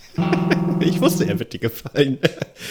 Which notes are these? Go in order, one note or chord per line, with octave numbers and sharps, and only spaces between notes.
E3 F#3 G5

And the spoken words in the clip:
Ich wusste, er wird dir gefallen.